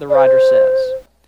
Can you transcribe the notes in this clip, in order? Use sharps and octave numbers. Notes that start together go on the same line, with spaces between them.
D5
C5